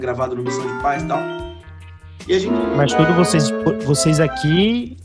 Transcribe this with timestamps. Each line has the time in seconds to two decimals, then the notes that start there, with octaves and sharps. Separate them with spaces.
0.46 B3 C#4 G4 B5 D6 B6
0.65 A5 F6
0.93 E3 D#4 G6 D7
1.14 F4 E5 A#5 F6
1.30 G7
2.44 A3 B3 C#4 E4 F4 A#4
2.88 B3 G#4 A#4 B4 D#5 F#5
3.28 A3 C#5
3.90 C4 E5
4.30 G5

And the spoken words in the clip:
gravado no Missão de Paz e tal. E a gente... Mas tudo vocês, vocês aqui